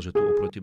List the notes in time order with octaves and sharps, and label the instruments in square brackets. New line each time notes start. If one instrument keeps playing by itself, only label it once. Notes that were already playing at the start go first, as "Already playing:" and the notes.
[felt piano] G#4